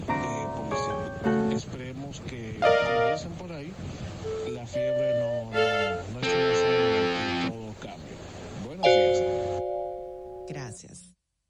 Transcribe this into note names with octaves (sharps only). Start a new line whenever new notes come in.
D2 C4 D4 A#5 D6
G#4 C#5 G#5 D6 E6
G5
C#3 A3 F#4 A4
A#4 D5 D#5 F5
A4
D5
A4 D5 F5
F3 C4 A4
F#4 C5 D5 F5 G#5